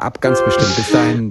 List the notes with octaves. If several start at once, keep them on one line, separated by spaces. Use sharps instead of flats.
F4 G4 C5 F6
G#5
D#4 G#4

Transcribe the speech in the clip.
ab, ganz bestimmt. Bis dahin